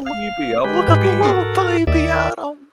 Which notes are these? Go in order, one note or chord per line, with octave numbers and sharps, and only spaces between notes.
F5
G#3 G4 B4
G#2
F#4 A4 A#4
D#2 D#3 D5 E5